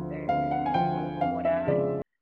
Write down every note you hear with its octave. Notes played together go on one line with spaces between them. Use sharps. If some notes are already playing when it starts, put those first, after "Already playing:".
Already playing: D2 D3 F3
D2 F5
F#5
G#5
D3 F3 G5
F2 F5
E5
C#3 F3 G#3 D5